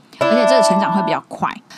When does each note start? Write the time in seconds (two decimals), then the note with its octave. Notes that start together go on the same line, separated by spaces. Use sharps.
0.21 D4 E4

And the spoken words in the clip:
而且这个成长会比较快。